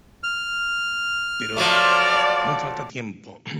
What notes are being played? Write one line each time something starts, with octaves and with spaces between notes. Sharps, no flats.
F6
F3 F#3 A3 D5